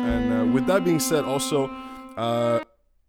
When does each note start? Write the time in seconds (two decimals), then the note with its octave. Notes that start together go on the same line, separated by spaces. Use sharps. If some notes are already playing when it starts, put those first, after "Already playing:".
Already playing: B3
0.48 C4
2.23 D#4